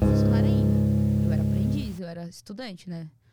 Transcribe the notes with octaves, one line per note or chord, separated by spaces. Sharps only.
C#2 G#2